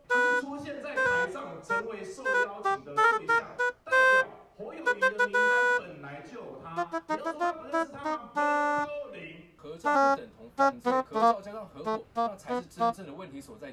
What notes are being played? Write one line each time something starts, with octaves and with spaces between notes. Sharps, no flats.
B4
C5
B4
A#4
C5
B4
G4
A4
A#4
A4
A#4
B4
C5
B4
C5
B4
B4
F4
E4
D#4
E4
F4
E4
D#4
D4
D4
C#4
C#4
B3
C4
A3
A#3
A3
A#3
B3
A#3